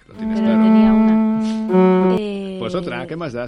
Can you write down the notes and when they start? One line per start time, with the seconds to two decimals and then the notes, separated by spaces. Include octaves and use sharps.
0.19 A3
1.70 F#3